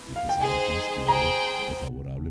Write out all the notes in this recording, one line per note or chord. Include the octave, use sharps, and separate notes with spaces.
F5
G5
D#4 G#4 C5 G#5
G#4 C5 G5 A#5